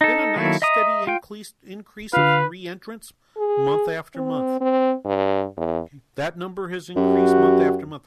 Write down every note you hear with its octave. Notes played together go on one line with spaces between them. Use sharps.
D#4 A4
D#3 F#3 A#3 E4 A4
D#5 E5 A#5 D#6
F4 G5
D3 F4 B4 F5
G#4
C4
C4
G2
E2
F#2 F#4 G4